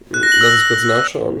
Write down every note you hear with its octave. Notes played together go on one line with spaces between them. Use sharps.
F#6
A#6
F#7
E6